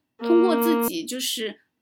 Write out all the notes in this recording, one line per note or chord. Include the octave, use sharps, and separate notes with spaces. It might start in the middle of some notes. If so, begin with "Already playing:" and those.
A#3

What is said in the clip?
通过自己就是